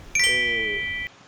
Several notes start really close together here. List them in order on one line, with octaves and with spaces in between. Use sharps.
D7 B6 G7